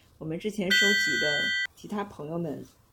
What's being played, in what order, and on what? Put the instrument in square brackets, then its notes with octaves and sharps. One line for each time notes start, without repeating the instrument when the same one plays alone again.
[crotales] F#6 G6 B6 G7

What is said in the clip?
我们之前收集的其他朋友们